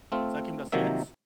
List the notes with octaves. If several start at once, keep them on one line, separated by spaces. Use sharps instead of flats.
A3 C4 F4
C3 D#3 F3 F#3 A#3 E5